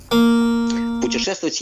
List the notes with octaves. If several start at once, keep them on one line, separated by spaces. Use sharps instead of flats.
A#3